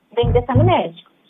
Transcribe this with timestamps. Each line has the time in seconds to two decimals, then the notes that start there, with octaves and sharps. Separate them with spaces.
0.23 F#1 E2 B2
0.55 A1 A2 E3 B3